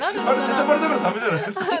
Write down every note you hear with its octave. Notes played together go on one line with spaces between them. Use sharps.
G#3 A#3 B3 F#4 A#4